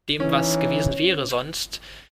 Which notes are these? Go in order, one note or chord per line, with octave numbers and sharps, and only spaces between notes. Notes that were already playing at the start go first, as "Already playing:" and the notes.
E3 C#4 D#4